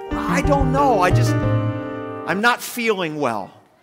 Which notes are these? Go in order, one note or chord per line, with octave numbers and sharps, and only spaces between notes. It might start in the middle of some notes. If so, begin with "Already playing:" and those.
Already playing: G4 A#4
A3 D4
F3
D#3 G4
D#3
D3 A4
G4
A#2 D#4
D4
A2 C4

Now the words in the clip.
I don't know. I just, I'm not feeling well.